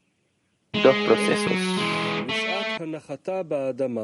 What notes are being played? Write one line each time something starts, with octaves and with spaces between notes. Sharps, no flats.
G#3
F#3
E3 G#3
A3